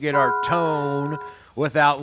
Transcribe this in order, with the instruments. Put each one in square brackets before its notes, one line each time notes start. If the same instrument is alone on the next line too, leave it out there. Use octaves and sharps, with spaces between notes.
[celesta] G#4 F#5 B5 C6 F6 F#6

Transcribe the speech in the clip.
get our tone without